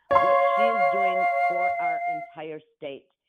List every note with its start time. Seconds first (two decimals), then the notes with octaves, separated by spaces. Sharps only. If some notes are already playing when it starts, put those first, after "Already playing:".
0.11 C#5 F5 C6